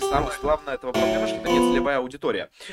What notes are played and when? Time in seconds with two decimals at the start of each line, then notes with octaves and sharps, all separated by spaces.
0.02 G4
0.95 A2 F#3 A3
1.46 F3 B3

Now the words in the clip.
Самое просто. главное этого проблема, что это не целевая аудитория.